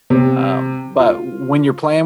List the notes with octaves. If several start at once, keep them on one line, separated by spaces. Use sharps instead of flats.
C3
F4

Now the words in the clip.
um, but when you're playing